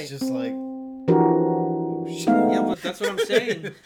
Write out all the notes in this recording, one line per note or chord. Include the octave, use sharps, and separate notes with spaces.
C4
E3 F3 D4 F#4 G4 A#4
G#3 A3 B3 D#4 F5